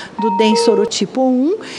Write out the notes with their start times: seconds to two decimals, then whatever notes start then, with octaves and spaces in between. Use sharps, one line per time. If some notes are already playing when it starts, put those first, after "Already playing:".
0.19 A#5
0.52 A#4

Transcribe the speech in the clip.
do DEM sorotipo 1